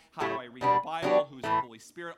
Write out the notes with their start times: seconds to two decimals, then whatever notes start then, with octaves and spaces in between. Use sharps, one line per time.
0.20 A2 F#3 A3 E4 G4
0.61 B2 G3 B3 D4
1.02 F#3 B3 D4 G4
1.43 A2 E3 A3